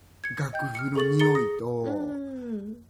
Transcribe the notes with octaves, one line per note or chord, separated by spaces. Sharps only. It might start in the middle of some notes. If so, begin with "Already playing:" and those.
G#6 C#7
D#5 G5 G6
F6 C#7
G#4 A4 C#6 A6 F#7
G#4 A#5 A6 C#7 G7
D#6 A#6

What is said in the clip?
楽譜の匂いと、うん。